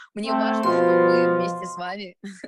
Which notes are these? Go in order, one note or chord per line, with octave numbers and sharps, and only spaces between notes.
A3 C4
B2 F3 F4 C6